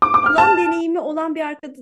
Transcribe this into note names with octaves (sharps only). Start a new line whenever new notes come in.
D6
D6
F6
A5